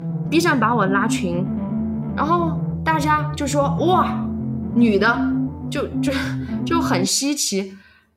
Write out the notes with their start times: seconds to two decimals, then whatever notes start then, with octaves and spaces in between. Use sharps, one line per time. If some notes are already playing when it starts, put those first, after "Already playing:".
Already playing: E3
0.09 D3
0.25 G2
0.40 D3
0.55 G2 D3
0.70 D3 E3
0.85 G2 C4
0.96 D3 B3
1.06 C4
1.16 E2 B3
1.31 D3 B3
1.45 E2 A3
1.57 G3
1.62 D3
1.69 A3
1.77 E2
1.93 D3
2.02 A3
2.09 E2 G3
2.24 D3
2.38 E2 E3
2.54 D3
2.70 E2
2.86 D3
3.00 E2 D3
3.15 D3
3.31 E2
3.47 D3
3.61 E2 E3
3.77 C3 G3
3.92 E2 A3
4.07 C3
4.23 E2
4.39 C3
4.54 E2
4.62 F#3
4.69 C3 G3
4.77 A3
4.84 E2 B3
4.96 D3 A3
5.06 B3
5.15 E2 C4
5.31 D3
5.46 E2 D4
5.60 D3 B3
5.77 E2
5.91 D3 C4
6.07 E2
6.23 C3
6.38 E2
6.48 C3 A3
6.59 B3
6.68 E2 C4
6.84 C3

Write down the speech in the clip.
，B 站把我拉群，然后大家就说哇，女的就 就就很稀奇。